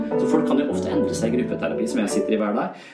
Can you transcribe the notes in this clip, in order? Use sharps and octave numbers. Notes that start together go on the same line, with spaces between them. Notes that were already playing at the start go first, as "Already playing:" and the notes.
Already playing: D4
B3 A4
D4
D4
F#2
D4 B4
E2
A3
E4
F#3 B4
D4
F#3 A4 D5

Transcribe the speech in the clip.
Så folk kan jo ofte endre seg i gruppeterapi, som jeg sitter i hver dag.